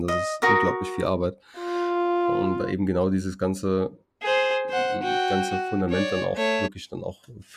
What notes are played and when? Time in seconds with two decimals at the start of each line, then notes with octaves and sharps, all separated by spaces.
0.08 D#5
0.42 F#4 A#4 C#6 D#6
1.59 F4
4.23 G#4 C5
4.69 C5 F#5
5.02 F#4 G5
5.50 F#4
5.90 C#5 D5
6.35 A3 C#5